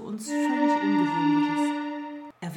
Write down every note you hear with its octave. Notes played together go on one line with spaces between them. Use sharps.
D4 A#5